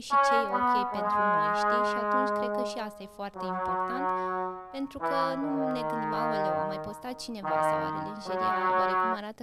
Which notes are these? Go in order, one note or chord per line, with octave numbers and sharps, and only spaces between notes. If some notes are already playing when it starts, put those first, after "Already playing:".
C#4
B3
G#3
F#3
E3
D#3
D#3
F#3